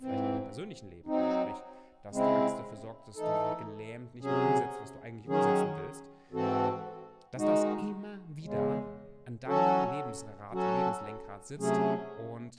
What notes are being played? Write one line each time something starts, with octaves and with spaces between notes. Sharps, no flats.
G#2 E3 C4
F#3 C4 D#4
C#3 G#3 C4 E4
E3 A3 D#4 A4
C3 F#3 C#4 G#4
D#3 F#3 C#4 G#4
G#2 E3 C4 F#4 A4
D#3 G#3 D#4 F#4
E2 C#3 G#3
F#3 C#4 F#4 A4
F#3 C#4 F#4 A4
C3 F#3 A3 C#4 G#4